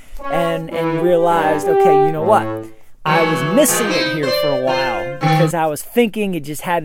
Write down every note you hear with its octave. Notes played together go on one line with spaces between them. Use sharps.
C#4
E3
G4
G2
G4
A2
E3 F#3 A3
A#2 F3 G#3
D#4 E4 C5
C5 D5
F4 C5
D#3 C4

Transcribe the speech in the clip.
and and realized, okay, you know what? I was missing it here for a while because I was thinking it just had